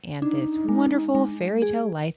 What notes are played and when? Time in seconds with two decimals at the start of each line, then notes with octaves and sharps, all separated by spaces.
0.22 D4 D#4
0.69 G#3
1.15 G#3
1.62 G#4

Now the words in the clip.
and this wonderful fairy tale life